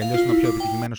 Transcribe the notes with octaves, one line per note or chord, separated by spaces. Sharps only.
F5
F4
E4
D6
G5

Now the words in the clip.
αλλιώς είναι ο πιο επιτυχημένος